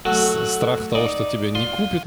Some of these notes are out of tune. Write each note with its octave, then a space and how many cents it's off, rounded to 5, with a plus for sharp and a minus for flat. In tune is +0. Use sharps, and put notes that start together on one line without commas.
F#3 -5 A3 +0 F#4 +0
D#4 +0 D5 +0
F4 +20 C6 +0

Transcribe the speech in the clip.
страх того, что тебя не купит